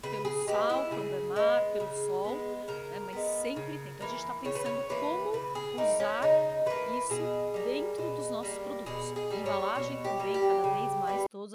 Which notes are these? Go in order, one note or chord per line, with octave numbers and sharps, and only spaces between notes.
C#3 B4
G#4
G#3 B3 G4
E4
C#3 G#4
G#3 B3
C#3
G#3 B3
C#3 A#4
G#3 B3
C#3
E3 A#3
C#3 C#5
B4
C#5
E3 A#3 B4
C#3 B4
G#4
E3 A#3 D#4
C#4
C#3 D#4
E3 A#3 B4
B2 G#4
G3 A#3
B2
G3 A#3
B2 G#4
G#4
G3 A#3
C#5
B2 C#5
G4
G3 A#3
G4
C#3
G3 B3